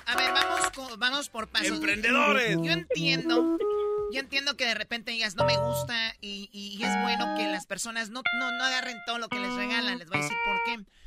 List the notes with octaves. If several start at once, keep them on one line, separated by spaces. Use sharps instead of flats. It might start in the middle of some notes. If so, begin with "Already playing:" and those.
E4 F#4 C#5 F5 F#5
D#4
B3
G#3
E3
E3
E4
G#4
F2 C3 D5 A#5 E6
G3 A#4 F#5 G#5
D#4
F5
B3
D3
A#4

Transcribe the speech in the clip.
A ver, vamos, co- vamos por pasos. Emprendedores. Yo entiendo, yo entiendo que de repente digas, no me gusta y, y es bueno que las personas no, no, no agarren todo lo que les regalan. Les voy a decir por qué.